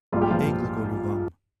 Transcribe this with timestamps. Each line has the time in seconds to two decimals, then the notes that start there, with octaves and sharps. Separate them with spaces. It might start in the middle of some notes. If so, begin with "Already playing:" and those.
0.12 A#1 G#2 G3 F4
0.22 G4
0.31 F3 F4